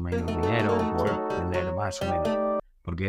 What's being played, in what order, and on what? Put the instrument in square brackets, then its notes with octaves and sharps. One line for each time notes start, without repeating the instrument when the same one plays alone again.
[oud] A#3 [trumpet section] D#4 F#4 A4
[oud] A3
A3
A3
A#3
A3
F#3
G3
F#3
[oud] G3 [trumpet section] D#4 G4 D5
[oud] A3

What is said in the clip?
menos dinero o por tener más o menos. Porque